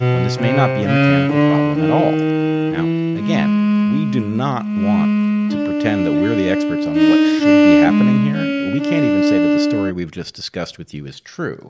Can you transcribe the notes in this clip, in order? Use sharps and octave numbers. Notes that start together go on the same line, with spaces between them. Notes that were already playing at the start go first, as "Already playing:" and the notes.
Already playing: B2
C3
C#3
D3
D#3
E3
G#3
G#3
D4
D#4
D4
G#3
C#4
D4